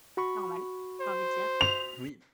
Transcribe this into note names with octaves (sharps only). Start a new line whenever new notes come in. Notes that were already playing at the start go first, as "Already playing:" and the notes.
F#4 B5 C#6
C5
F7